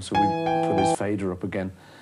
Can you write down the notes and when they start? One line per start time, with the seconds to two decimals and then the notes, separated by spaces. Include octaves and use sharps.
0.14 E3 G#5
0.46 G5
0.78 G5